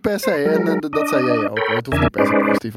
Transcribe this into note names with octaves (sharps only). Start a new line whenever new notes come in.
C5
F#3 G#3 A#4
D4 D#5
A4 A#4 C#5 G5 B5
E2 C#3 D4 A#4 E5 G#5
G#3 C#4 D#4 B4 C5 D5